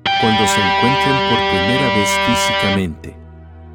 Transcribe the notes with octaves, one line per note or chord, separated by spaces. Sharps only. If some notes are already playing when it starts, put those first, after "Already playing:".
G3 G5